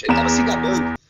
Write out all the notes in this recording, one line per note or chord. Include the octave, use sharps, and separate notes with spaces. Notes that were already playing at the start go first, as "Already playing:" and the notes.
E2 A#5 E7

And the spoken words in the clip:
Ele estava se gabando